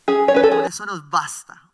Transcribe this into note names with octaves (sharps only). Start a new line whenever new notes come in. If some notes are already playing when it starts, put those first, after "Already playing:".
C#4 G#4
C#5
C#4 B4
A4
G#4